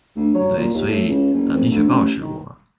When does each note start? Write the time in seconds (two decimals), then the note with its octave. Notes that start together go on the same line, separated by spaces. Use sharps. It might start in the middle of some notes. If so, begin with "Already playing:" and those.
0.16 D2
0.34 F#3
0.57 A#2
0.74 D#2
0.89 A2
1.08 C#2
1.33 F#1
1.52 F1
1.70 D2
1.88 A1
2.21 D#3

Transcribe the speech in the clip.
对，所以呃，《冰雪暴》是我